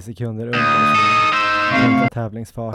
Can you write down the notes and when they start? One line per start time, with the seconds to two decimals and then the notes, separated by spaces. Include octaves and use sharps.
0.54 D2 D#6
0.95 D#4 A4
1.33 D#4 C5 E6
1.71 A2 C3 F5 C#6